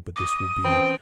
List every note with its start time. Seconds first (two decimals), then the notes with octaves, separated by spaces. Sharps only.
0.16 D6 D#6
0.64 E3 C4 C#4 G5